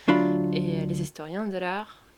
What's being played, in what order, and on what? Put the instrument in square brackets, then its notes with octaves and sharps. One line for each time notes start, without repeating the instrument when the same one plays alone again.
[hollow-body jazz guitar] D2 F#3 D4 F4 B5